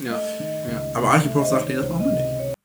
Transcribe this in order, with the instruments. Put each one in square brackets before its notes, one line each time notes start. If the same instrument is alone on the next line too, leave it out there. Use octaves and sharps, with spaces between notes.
[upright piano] A3 [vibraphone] D#5
[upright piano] D#3
C#2
C3
[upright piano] A3 [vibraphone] E5
[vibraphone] D#5
C5
[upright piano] D#3 [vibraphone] C#5
[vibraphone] C#5
[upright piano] C#2 [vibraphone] C5
[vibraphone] D#5
[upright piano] C3
[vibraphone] D#5
C#5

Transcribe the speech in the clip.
Ja. Ja. Aber Archipov sagt, nee, das machen wir nicht.